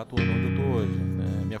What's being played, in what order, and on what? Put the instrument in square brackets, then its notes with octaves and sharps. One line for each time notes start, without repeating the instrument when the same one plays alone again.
[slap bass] F#2 B2 D#3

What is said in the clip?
atuando onde eu estou hoje, né? Minha